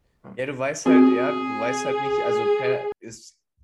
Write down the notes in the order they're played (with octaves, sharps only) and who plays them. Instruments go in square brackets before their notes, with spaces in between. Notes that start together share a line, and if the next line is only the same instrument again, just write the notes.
[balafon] C4 F#4 [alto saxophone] G#4